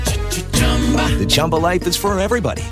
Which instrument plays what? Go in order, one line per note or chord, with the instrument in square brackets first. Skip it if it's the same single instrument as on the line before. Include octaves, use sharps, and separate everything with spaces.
[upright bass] A#2 [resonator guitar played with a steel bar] D3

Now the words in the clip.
The Chumba life is for everybody.